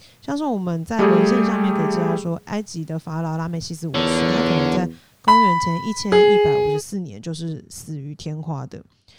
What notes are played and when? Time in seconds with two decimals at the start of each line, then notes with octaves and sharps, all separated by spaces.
0.99 G3 A3 G4 G#4
3.95 E2 D3 F3 A#4 C#5
5.28 B5
6.12 G#4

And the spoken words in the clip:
像是我们在文献上面可以知道说，埃及的法老拉美西斯五世，他可能在公元前一千一百五十四年就是死于天花的。